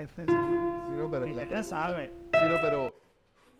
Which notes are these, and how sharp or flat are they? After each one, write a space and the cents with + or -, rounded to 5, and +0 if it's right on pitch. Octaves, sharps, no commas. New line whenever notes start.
F4 -30
E5 -5